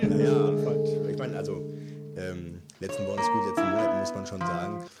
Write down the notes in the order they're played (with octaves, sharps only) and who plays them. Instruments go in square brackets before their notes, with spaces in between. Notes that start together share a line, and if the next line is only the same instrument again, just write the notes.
[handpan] D3 G#3 A3
[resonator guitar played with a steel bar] C#5
A#3
E4
B3
F3